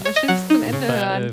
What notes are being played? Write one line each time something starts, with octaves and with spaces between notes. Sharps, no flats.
C#5
D#5
F#3 F#5
D#4
C#3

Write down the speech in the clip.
Mal schön bis zum Ende Ver hören.